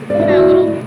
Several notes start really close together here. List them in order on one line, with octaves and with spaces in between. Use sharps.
D5 F5 E4 D#5 F#4